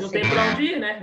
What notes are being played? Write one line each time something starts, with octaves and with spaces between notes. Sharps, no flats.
A2
C#3
F2